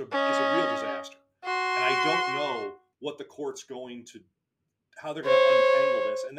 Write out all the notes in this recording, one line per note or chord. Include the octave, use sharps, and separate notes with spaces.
C#4 D#5
F#4 C6
C5 C#5